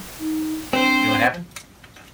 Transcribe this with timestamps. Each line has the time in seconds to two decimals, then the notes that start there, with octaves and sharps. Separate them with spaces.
0.19 D#4
0.73 C4 D4 C5